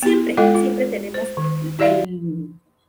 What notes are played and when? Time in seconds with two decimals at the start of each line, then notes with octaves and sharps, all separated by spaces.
0.02 B3 E4
0.37 G#3 F4 A4 D#5 G5
0.55 F4
1.14 C5
1.37 D#3
1.79 E4 G4 D5 E5 F5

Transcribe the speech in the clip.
Siempre, siempre tenemos el,